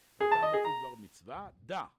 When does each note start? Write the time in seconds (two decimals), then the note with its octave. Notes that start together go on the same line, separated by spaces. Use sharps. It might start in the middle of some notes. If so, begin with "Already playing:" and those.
0.20 G#4
0.31 A5
0.42 D#5
0.53 G#4
0.64 A#5